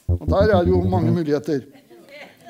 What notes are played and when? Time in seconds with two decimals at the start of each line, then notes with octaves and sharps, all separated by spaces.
0.09 F2
0.28 E2
0.40 F2
0.53 G2
0.65 F2
0.75 F#2
0.84 G2
0.93 G#2
1.02 A#2